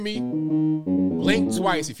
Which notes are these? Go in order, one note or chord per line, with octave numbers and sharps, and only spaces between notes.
B2
D#3
D#3
F#2
F#2
E2
F#2
F#2
A2
F#3
E3
D#3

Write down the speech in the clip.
me, blink twice if